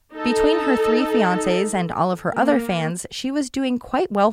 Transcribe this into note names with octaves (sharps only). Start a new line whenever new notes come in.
D#4 A4
A#3